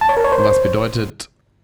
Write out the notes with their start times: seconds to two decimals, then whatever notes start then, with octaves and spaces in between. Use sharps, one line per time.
0.01 A5
0.09 C#5
0.17 A#4
0.24 C#5
0.32 C5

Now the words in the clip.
was bedeutet,